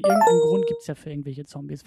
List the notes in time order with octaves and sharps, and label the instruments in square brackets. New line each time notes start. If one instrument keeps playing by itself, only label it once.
[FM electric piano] D5
F5
E5
A5
A#4